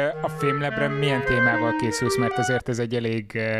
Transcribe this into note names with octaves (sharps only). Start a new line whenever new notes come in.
D#3
A4
A3
G#4
C#3
C5
D#4
A#4
G4
F#5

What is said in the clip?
a Fémlebre milyen témával készülsz, mert azért ez egy elég,